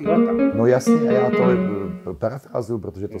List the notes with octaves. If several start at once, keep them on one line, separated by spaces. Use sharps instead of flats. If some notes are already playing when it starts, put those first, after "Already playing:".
G#3
A#3
C#4
A#3
G#3
G#3
F#3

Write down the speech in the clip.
leta. No jasně, a já to eh, parafrazuju, protože to hmm.